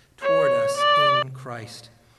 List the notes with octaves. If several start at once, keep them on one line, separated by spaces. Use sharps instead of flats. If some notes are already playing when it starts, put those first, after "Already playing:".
C#5
D5